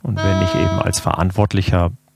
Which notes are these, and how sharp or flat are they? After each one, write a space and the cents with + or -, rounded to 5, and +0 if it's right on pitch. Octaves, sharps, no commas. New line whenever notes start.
E4 -30